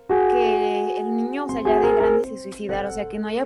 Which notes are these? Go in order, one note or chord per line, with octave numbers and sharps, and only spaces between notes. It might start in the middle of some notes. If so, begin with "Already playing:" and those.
F#4 G#4
F#4 G#4
G#4 A#4
G#4 A#4